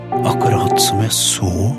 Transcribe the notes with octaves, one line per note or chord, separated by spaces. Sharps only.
B2 G4
B2 F4
G4
B2 F4
B2 G4